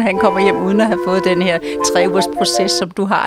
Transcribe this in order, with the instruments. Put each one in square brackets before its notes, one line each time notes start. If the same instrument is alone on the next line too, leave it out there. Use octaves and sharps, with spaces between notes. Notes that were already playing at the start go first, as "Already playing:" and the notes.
[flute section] E4 A4 C5 G5 B5
F4 B4
D4 F4 A4 C5
A5 C6
G5 B5
F5 A5
F4 B4 D5 F5
D5 F5